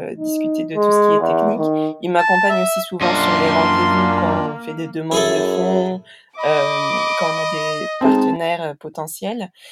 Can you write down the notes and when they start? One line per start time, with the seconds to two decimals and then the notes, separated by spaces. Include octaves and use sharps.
0.17 D#4
0.76 G#3
1.20 E2
1.58 D#3
2.18 A5
2.49 E5
3.01 F#2 A#3 D4 F4 D5 D#5 C6
5.12 F#2 E4 G#4 A4
6.39 D#5 B5 D6
8.01 G#3 C4 D#4 A5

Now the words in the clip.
discuter de tout ce qui est technique. Mmh il m'accompagne aussi souvent sur les rendez-vous quand on fait des demandes de fonds, euh, quand on a des partenaires potentiels.